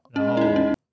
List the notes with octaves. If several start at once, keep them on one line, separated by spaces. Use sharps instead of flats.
G#3 C#4
E4
E2 D#4
C#4